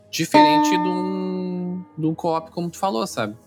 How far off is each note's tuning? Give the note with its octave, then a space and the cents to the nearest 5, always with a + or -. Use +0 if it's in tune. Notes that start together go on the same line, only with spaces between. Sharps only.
D4 +40